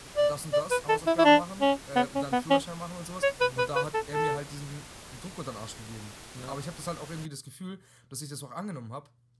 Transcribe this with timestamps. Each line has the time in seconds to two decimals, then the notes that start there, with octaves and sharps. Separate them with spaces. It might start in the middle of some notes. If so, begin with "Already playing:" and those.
0.17 D5
0.53 D5
0.71 B4
0.88 A4
1.07 E4
1.18 E4
1.24 D4
1.61 C#4
1.96 B3
2.15 C#4
2.32 B3
2.50 C#4
3.22 C#5
3.41 B4
3.58 B4
3.76 B4
3.94 A4
4.12 A4